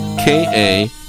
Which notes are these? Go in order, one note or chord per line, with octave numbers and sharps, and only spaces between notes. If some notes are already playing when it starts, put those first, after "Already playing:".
Already playing: G#2 D#3
F5
E5
F5
E5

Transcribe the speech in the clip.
K A